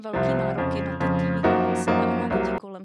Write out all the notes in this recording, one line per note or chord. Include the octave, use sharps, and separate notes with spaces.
C2 C3 F3
F2 C#3 F3
F2 C#3 F3
F#2 F3 A#3 D#4 F#4
F#2 F3 A#3 D#4 F#4
C2 C3 F#3 A#3